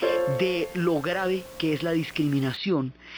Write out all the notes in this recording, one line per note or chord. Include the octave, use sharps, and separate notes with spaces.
F4 A4 C5 C#5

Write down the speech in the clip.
de lo grave que es la discriminación,